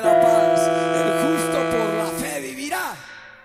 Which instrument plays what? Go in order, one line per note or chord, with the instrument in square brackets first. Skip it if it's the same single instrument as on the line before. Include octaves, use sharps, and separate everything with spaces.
[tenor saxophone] E3 [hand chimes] F4 E5 F5